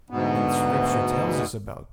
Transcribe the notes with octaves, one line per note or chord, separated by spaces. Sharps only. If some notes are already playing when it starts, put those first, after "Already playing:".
D2 G#2 B2 B3